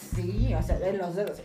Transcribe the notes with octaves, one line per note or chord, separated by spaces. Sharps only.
A2
A1
D1
C#3